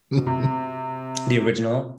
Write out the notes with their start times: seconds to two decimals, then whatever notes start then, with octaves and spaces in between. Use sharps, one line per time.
0.16 B2
0.27 C3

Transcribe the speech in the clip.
the original?